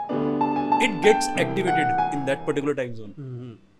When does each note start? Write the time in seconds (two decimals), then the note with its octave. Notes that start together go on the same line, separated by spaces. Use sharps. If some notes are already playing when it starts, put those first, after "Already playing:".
Already playing: G#5
0.09 D2 D3 G3 B3 D4
0.41 A5
0.56 G#5
0.72 A5
1.04 G5
1.35 C2 C3 E3
1.67 F#5
1.98 G#5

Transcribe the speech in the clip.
it gets activated in that particular time zone hmm,